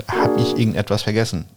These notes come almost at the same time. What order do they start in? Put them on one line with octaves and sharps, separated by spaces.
F#4 A#3 D4 G#4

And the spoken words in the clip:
Habe ich irgendetwas vergessen?